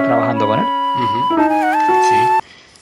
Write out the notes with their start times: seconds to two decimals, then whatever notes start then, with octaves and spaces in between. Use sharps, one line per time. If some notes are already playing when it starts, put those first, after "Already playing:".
Already playing: C#4 E5
0.35 B5
1.30 E4
1.37 D#4 A5
1.49 G#5
1.63 F#5
1.75 A5
1.88 F#4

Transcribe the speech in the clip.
trabajando con él. Sí.